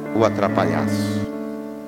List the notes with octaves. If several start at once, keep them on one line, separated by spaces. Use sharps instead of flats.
G#2
A2
G#2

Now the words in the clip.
o atrapalhasse.